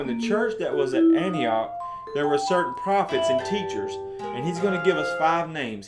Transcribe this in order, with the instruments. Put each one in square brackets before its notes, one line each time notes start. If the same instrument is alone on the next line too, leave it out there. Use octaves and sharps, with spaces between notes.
[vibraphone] A#3
A4
F#4
E4
D#4
F5
C6
A4
G5
B5
[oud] E2 G2 [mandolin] E4
[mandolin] G4 A5
[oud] G#3 A#4
[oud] E3 F3 C5 [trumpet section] G#4 F5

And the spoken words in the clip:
in the church that was at Antioch, there were certain prophets and teachers and he's going to give us five names.